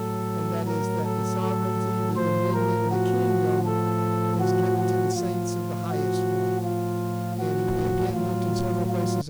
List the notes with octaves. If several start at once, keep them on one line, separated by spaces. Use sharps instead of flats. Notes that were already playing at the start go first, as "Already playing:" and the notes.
Already playing: A2 F#3 A4
A#4
A4
A4
A2 F3 C5
A#4
F#4
A4
F#4
F#4
A2 F3 F4
F#4
F4
F#4
A2 F#3 F4
F4